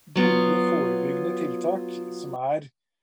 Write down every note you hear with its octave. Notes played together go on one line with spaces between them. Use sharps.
F#3 B3 F4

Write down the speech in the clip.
gode forebyggende tiltak som er